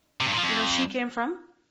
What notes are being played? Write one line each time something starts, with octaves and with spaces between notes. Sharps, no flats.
C3
G2
A#2
F3
F2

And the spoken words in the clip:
You know, she came from